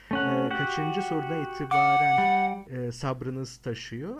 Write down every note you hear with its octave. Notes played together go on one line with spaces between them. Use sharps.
A3 C#4 F#5
F#4 G4 F#5
F#5 D6
G3